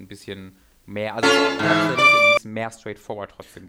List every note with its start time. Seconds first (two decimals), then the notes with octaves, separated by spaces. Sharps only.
1.23 C#4 F4 A4
1.59 G#2 E3
1.98 D5 D6